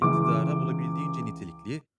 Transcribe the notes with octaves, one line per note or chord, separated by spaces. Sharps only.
C#2 C#3 E3 D6